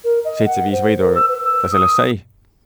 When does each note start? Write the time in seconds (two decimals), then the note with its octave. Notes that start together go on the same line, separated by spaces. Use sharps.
0.04 A#4
0.25 D#5
0.45 F#5
0.71 C5
0.99 A#4
1.15 E6
1.29 B4
1.44 E6
1.72 D#6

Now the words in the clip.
seitse-viis võidu ta sellest sai.